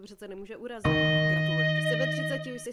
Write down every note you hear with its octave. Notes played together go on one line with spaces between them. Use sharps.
D#3 D#5